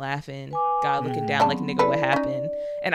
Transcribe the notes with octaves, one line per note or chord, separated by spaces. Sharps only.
B4 G#5 D6
G#4 G5
C#3 F#3 B3 C4 D5 A5
E4 A4 B4 D5
C#4 D#4 D5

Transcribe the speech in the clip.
laughing. God looking down Mhm. like nigga what happened. And